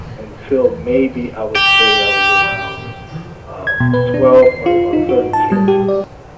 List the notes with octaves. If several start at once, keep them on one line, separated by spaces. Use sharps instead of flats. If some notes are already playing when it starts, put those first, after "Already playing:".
G4
G#6
B2
B4
D4
C7
F4
D#4
F#4
A5
G3
G4
D5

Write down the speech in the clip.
until maybe I would say I was around uh, 12 or, or 13